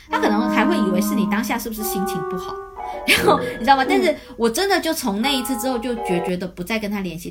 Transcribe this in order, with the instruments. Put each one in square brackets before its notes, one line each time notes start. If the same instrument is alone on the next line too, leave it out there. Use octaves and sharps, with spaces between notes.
[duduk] G#3 [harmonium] D#4
[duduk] F#4 [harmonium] G4
[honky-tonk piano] F#5 G#5 B5
D5
B2 F3 C4 A#4
B4 G#6
[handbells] G#4 G#5 C6 E6 F#6 A#6
G4 A#4 D5 F#5 G#5
B4 D5 F5 B5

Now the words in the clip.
他可能还会以为是你当下是不是心情不好，然后你知道吗？但是我真的就从那一次之后就决绝的不再跟他联系。